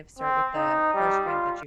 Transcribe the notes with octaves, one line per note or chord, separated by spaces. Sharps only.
C4
D#4
G3
F4